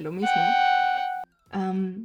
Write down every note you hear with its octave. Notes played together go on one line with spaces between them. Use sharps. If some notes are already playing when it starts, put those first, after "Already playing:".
F#5 G5